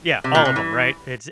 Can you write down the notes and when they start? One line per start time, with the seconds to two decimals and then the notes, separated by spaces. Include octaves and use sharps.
0.24 C3
0.35 A#2
0.45 C3
0.56 E3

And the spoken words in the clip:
Yeah, all of them. Right. It's.